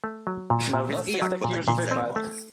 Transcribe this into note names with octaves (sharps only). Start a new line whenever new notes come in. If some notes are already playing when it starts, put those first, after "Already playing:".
A3
F#3
A#2
A#2
A3
F#3
A#2
A#2
C4
A3